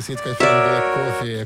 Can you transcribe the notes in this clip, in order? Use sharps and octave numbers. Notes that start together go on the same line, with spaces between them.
D5
F#4 A#4 C#5 D5 E5